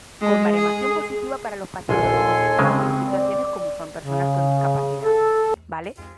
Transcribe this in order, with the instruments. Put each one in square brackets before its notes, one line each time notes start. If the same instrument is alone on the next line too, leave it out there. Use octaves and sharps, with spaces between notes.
[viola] G#3
G#4
[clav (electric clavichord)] A#1 [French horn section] D#2 [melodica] A4 G#5 C6
[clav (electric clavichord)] C#3 G#3 [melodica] C4
[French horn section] D5
[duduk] C#3
A4